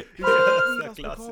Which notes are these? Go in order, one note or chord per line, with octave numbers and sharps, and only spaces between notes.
A#4 C5 B5 F6